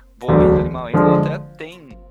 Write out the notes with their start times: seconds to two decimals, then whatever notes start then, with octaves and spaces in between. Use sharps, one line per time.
0.28 E1 D2 D3 F#3
0.93 D3 F3 G#3